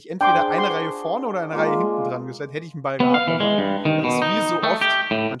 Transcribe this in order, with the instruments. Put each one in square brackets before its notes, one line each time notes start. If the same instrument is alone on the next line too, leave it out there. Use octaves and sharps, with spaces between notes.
[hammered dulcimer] D4 G#4 C5 [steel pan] G5 C6 D6
[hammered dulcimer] F#4 [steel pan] C6
[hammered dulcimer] G#3 A#3 F4
[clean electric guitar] B3
F5
E3
G#3
G2
D#3
B2
D#4
A3
G4
A2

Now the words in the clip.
ich entweder eine Reihe vorne oder eine Reihe hinten dran gestellt, hätte ich einen Ball gehabt. Aber das ist wie so oft man